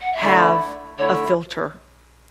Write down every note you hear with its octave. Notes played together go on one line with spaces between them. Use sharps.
F#5
E5
D3 A3 E4 D5
D3 A3 E4 C#5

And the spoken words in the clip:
have a filter.